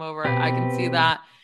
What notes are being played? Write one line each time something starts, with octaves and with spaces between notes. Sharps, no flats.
B2 C4 G4 B4